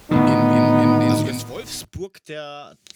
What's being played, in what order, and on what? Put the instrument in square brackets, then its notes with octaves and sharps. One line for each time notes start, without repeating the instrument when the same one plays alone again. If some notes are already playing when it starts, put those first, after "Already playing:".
[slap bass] A2 D3 D#3 [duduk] B3 [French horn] D#4